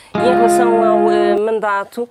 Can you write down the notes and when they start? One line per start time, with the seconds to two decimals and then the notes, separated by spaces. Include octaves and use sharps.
0.15 G#3 F4